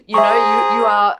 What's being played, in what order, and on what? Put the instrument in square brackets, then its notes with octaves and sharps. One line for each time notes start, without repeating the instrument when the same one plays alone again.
[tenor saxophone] G#4 [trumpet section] C5 A#5 [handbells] E5 C#6 [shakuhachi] G#5